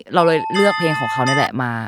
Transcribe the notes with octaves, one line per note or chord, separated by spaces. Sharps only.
A5
D#6 A6 C7 F#7
A5
D#6 A6 C7 F#7